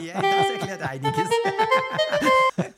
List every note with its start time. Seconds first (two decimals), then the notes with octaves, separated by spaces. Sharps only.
0.23 G4
1.05 A4
1.17 A4
1.31 A#4
1.45 G4
1.59 A4
1.71 C5
1.99 D#5
2.13 D5
2.26 C5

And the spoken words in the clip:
Das erklärt einiges.